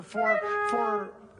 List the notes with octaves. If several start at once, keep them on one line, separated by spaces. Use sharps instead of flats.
F5
E5
D#5
G#4